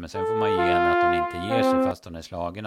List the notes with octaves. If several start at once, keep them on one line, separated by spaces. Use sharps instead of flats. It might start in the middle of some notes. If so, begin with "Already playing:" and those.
A4
F4
C4